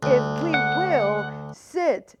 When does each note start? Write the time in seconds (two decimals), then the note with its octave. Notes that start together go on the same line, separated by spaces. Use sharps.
0.03 D2
0.54 F#5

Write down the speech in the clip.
if we will sit